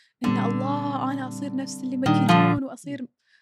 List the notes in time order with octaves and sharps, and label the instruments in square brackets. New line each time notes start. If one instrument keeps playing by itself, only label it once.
[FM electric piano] A#2 G3 C4 [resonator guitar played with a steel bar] D3
[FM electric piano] A#2 G3 D4 [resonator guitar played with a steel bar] D#3
[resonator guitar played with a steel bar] D3 F3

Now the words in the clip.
إن الله أنا أصير نفس اللي مكيجون وأصير